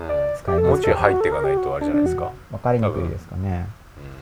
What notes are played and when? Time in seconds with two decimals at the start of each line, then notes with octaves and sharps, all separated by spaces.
0.09 D5
0.48 G4
0.58 A4
0.71 F#4
0.84 A4
0.95 G4
1.07 F#4
1.20 A4
1.32 A#4
1.44 G4
1.57 F#4
1.81 D4
1.94 D4
2.06 F#4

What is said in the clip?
使えますか？もうちょい入っていかないとあれじゃないですか、分かりにくいですかね、うん。まあ、